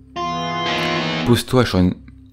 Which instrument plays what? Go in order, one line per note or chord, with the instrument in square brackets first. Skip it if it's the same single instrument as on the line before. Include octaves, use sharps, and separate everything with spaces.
[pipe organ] E3 B3 G#4 [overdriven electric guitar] F4
[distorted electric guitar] D#2 D#3